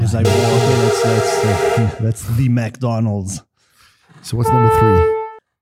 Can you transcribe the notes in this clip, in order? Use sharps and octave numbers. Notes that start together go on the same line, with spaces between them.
G4 G#4 A#4 E5 F5
A4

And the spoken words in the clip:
It's like, whoa, okay, Yeah. that's that's uh, that's the McDonald's. So what's number three?